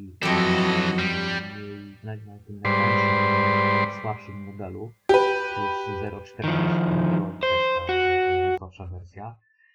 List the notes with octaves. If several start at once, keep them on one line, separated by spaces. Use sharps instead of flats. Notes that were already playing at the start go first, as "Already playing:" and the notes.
F2 E3 F#3 F#4 G4 A4 D#5
G3
G#2 G3 B4 C5 D5 C6
G4 B4
D#3 F3
C5
F#4